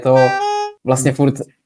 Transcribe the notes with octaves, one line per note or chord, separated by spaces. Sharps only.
G4
G#4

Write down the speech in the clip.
to vlastně furt